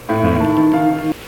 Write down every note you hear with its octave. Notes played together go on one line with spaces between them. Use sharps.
A2
A2
D#3 A5
D#3
D#3 F5
D#3